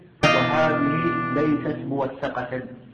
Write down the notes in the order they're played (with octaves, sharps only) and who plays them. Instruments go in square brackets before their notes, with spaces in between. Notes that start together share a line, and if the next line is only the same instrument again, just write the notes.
[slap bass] B2 E3 [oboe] D4 [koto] D#5 F5 G5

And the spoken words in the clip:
وهذه ليست موثقة